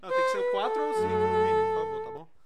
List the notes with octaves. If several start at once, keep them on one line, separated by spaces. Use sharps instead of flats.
C5
B4
A4
F#2 F#3 A3